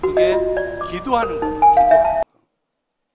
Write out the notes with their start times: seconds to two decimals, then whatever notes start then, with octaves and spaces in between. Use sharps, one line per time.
0.03 F#4
0.17 D#5
0.32 F4
0.57 D5
0.81 D6
1.23 A#4
1.42 D#4
1.62 G#5
1.77 F5
1.91 E5
2.05 A5